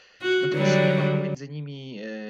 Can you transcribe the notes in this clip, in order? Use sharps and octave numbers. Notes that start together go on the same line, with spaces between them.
F#4
D3 F#3 G3